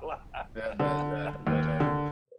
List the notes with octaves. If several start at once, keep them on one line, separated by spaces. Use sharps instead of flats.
D3
D#2
D3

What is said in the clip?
lá. Verdade, é, verdade.